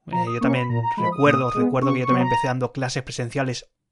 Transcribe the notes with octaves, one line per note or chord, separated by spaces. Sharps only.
F3 A#5
D#6
A#3 C#4 C#6
B5
A#2 A#5
A#5
F3 G#3 B5
D#6
A#2
G#3 B3
C#3 C#6
C#6
F#3 B3
A#5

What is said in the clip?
eh, yo también recuerdo, recuerdo que yo también empecé dando clases presenciales